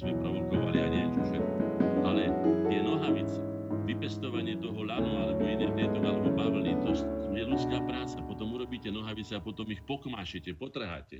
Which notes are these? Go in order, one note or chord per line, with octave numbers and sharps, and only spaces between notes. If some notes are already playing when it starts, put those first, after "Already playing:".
Already playing: E2 B2 F#3
E3
F#3
E2 B2 E3 G#3
G#3 B3
G#3 B3
F#2 D3 G#3 B3
F#3 A3
E3 G#3
F#2 E3 G#3 B3
C#4
B3 D4
C#4 E4
D4 F#4
F#2 E3 E4 G#4
F#4 A4
E4 G#4
G#2 E3 C#4 E4
G#2 E3
F#2 E3
D2 C#3 E3 A3 C#4
F#3
F#3 A3
G#2 E3 F#3 A3
G#3 B3
G#3 B3
F#2 C#3 E3 A3 C#4
A3 C#4
B3 D4
D2 D3 C#4 E4
C#2 B2 D4 F#4
D4 F#4